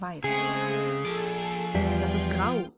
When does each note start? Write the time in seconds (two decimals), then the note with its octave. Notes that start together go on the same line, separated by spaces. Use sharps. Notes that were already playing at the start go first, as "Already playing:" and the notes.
0.24 C#3 G#3 A3 C4 G#4
1.05 F3 A4 D5
1.74 E2 G3 F4 E5 G5